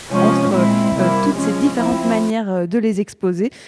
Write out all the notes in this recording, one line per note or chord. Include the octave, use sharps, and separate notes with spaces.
C3 F3 G#3 C#4
A#2 G#3 C4 E4
C3 G3 A#3 E4
F3 G#3 C#4
F3 C4 E4